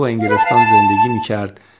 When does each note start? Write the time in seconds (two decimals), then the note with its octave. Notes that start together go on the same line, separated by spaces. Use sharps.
0.20 F5
0.28 B4
0.36 A5
0.44 F5
0.53 A5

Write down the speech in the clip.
و انگلستان زندگی می‌کرد